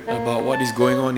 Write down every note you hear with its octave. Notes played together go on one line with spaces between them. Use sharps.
A#3
A5
C#5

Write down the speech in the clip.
about what is going on